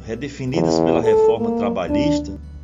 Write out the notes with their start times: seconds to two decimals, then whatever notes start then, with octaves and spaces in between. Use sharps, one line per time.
0.53 E2
1.04 A4
1.39 A#3
1.89 D4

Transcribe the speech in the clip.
redefinidas pela reforma trabalhista